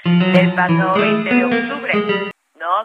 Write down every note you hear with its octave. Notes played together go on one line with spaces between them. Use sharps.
F3
F#3
F3
E3
G#3
A3
B3
A#3
G#3
G3